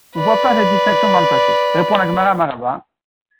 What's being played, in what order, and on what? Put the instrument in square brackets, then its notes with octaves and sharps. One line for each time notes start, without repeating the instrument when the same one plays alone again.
[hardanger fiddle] B4 D5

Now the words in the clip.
On ne voit pas cette distinction dans le pasouk. Répond la Gemara Marava.